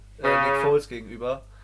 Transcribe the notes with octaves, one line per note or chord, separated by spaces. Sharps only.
C#3